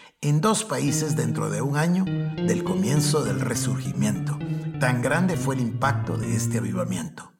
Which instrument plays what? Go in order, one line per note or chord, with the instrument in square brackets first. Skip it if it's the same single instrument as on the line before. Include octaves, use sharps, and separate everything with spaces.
[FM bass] D#3
D#3
F3
F#3
D3
C3
C3
C#3
D3
E3
D#3
D3
C3
B2
C#3
C3
B2
A#2
A2
A2
A#2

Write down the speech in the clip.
en dos países dentro de un año del comienzo del resurgimiento. Tan grande fue el impacto de este avivamiento.